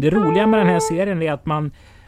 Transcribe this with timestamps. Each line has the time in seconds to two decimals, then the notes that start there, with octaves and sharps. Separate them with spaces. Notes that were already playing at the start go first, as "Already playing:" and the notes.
0.15 G#4
0.23 A4